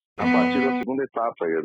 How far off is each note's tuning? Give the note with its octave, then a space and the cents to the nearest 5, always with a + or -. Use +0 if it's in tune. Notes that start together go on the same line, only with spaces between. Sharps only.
B3 +15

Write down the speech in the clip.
a partir da segunda etapa